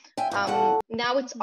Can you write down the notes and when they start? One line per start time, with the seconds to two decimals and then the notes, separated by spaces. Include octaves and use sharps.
0.17 F4 E5 G5 G#5
0.31 G#2 C3
0.47 E2 A#2 F#4 A4 F#5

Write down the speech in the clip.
Um, now it's mm-hmm.